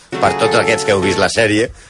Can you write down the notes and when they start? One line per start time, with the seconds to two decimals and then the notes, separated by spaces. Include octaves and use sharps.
0.12 C#3 F#3 A3 F#4
0.27 G#4
0.42 A4
1.02 B2 A3 A4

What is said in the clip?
per tots aquests que heu vist la sèrie,